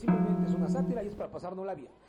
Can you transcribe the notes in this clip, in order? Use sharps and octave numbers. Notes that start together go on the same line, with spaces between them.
F3 F#3 E4